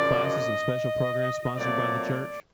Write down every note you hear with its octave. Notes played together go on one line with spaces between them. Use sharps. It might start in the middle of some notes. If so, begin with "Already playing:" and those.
Already playing: F#2 C#3 F3 D5
D#5
A#2 F#3 A3 C4 D5
D5